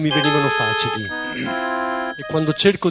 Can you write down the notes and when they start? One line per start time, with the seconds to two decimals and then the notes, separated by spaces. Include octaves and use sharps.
0.11 G4 C5 G#5 G7
0.24 G#4 A4 G#5 G#6
1.10 B3 D#4
1.45 C4 E4 F4
2.22 D#5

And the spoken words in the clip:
mi venivano facili e quando cerco